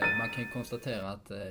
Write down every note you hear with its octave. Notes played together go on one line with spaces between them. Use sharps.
A6 D#7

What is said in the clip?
man kan ju konstatera att,